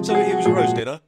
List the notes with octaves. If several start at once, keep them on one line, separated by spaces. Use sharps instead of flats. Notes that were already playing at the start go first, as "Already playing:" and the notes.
Already playing: C3 F3 G#3
F#4
G#4
F#4
A#2 F3 G#3 G#4
F#4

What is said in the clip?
So it was a roast dinner.